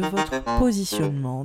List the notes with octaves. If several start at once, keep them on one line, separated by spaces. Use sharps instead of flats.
D#3
D#3
C3
A#2
G#2
G2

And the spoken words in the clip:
votre positionnement,